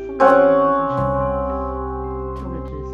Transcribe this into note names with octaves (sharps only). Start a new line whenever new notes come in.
C4 C#4 C#5 F#5